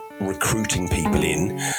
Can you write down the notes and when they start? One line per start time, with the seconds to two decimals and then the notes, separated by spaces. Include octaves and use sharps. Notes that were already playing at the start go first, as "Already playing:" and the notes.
Already playing: A4
0.10 D4
0.44 D4
0.78 A4
1.05 G#3
1.12 C#3 F#3
1.46 C#3